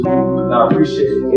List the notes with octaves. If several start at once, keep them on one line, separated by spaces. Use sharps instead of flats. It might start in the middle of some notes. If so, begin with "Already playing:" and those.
F#3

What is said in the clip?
And I appreciate it.